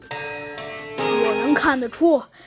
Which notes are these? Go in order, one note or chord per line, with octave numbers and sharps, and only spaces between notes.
D3 A#5
A3
D#3 G#3 C4 G#4 A#4 G#5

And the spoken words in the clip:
我能看得出，